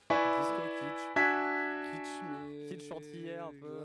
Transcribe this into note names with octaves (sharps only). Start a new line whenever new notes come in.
E4 B4 D5 E5 G#5 C#6
D4 F#4 E5 G#5 G#6 B6